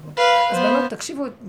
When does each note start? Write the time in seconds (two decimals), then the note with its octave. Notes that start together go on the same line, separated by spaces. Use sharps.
0.17 B4 F5
0.53 B3 C5